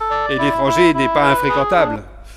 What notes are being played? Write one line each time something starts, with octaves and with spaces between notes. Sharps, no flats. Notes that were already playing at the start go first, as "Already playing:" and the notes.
Already playing: A4
D5
E4
E4
E4
B4
G#4
D4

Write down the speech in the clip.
et l'étranger n'est pas infréquentable.